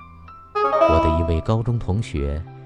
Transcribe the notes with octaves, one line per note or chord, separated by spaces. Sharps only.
G#4
C#4
D#5
E4